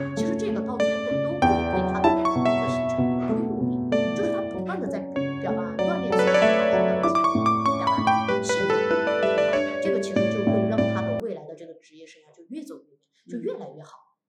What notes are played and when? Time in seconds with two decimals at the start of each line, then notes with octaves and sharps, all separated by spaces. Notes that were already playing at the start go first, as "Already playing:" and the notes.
Already playing: C#3 C#5
0.17 A3
0.48 A3
0.79 A3 D5
1.11 C#3
1.42 E2 G5
1.73 F#3
2.04 E4 A5
2.25 C#6
2.36 B2
2.46 E5
2.67 B2
2.98 B2
3.29 A3
3.61 B2
3.92 A3 D5
4.23 E4
4.54 F#3
4.86 C#4
5.16 C#3 C#5
5.48 A3
5.79 F#3 D5
6.10 F#3 A4
6.19 B4
6.27 C#5
6.34 D5
6.41 A3 E5
6.73 F#3
7.03 E4 D6
7.15 D6
7.24 C#6
7.35 A2
7.46 D6
7.66 C#4 C#6
7.87 B5
7.98 A2
8.07 G5
8.28 G3 B4
8.49 B4
8.60 G3
8.70 A4
8.91 E4 B4
9.07 D5
9.22 G3 E5
9.38 D5
9.53 D4 C#5
9.85 G3
10.16 A2 D5
10.47 A2
10.78 A2 D5